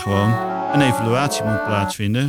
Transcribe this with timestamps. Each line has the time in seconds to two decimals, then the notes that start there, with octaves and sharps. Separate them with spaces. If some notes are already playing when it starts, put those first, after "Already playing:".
Already playing: F#4
0.10 F#3
0.30 A2
0.48 C#4
0.68 D4
0.87 F#3
1.07 G#2
1.26 A3
1.45 D4
1.64 F#3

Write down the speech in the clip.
gewoon een evaluatie moet plaatsvinden